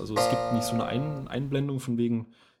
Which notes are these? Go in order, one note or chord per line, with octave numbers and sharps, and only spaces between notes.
A#2 F3 A#5 C6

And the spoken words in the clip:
Also es gibt nicht so eine Ein Einblendung von wegen,